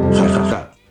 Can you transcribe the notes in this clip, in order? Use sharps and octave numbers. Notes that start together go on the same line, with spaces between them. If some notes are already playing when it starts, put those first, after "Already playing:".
Already playing: F2 C3 G3